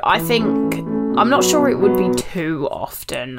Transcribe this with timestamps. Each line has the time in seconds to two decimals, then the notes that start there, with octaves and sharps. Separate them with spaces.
0.14 E3
0.38 A3 C#4
0.63 E3
0.86 A3 C#4
1.10 B2
1.33 F#3 B3
1.58 B2
1.82 F#3 B3
2.05 B2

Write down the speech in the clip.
I think I'm not sure it would be too often.